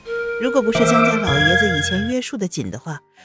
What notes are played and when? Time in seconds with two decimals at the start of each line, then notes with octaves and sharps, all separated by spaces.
0.06 A#4
0.75 E3 A#3 C5 E5 D6
1.27 F2 C3 G3 F5 G#6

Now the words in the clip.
如果不是江家老爷子以前约束的紧的话，